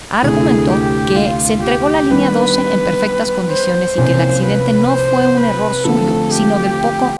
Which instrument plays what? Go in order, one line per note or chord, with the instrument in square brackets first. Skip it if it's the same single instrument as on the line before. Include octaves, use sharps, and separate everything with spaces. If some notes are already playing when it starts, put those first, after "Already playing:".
[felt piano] D2 C3 E3 A3 D4 [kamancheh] G#4
[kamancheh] G4
F4
G4
[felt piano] D#3 G3 B3 D4 [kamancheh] B4
[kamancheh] C5
[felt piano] C2 C3 F3 A#3 C#4 [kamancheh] C5
[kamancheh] B4
C5
B4
[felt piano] D3 F3 A3 C4 F4 [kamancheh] A4
[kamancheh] G4